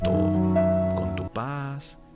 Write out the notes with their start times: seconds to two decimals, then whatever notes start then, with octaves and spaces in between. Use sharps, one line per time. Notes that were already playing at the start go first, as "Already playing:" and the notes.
Already playing: F#2 E5
0.13 D#3
0.35 F#3
0.56 E5